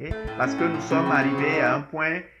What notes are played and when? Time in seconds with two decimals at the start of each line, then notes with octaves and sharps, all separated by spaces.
0.11 A3
0.27 A2
0.43 C#4
0.58 A2
0.74 F3
0.91 C#3
1.06 C4
1.22 C#3
1.38 F#3
1.53 D#4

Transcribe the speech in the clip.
Parce que nous sommes arrivés à un point